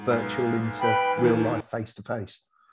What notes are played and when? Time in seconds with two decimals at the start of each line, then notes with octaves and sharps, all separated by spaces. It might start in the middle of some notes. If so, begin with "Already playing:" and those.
Already playing: G#2
0.10 B1 B2
0.79 B4 G5 B5
1.17 E3
1.24 D#2 D#3
1.39 D#3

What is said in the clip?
virtual into real life face to face?